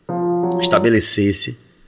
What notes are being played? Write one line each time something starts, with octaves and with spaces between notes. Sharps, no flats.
F3
F#3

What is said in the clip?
estabelecesse,